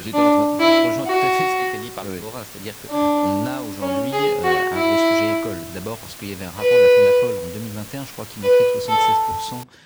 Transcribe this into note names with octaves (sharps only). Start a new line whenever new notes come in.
D4
E4
F#4
D4
C#4
G#4
F#4
E4
B4
B4
A4